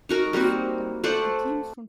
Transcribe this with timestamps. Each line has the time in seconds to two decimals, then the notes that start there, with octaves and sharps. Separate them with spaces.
0.09 D#4 F#4 A#4
0.33 G3 A#3 C4 F#4
1.04 A3 C5 D5 F#5